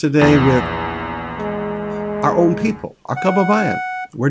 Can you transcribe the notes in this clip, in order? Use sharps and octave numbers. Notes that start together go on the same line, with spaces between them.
A#1 E2 A6
G#3
F#5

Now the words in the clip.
today with our own people, our Kababayan, we're